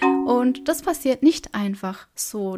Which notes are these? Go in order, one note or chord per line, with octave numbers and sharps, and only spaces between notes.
C#4 F#4 F#5 A#5 C6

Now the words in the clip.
Und das passiert nicht einfach so.